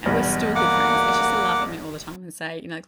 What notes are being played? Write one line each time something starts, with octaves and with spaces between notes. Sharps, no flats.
B1 E2 G2
A#3 F#5 D6